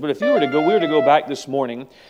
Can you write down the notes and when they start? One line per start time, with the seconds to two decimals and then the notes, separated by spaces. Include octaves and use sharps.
0.22 D5
0.36 F5
0.52 F5
0.80 E5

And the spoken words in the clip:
But if you were to go, we were to go back this morning